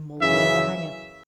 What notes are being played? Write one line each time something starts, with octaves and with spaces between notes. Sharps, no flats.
F#2 C#3 E3 E5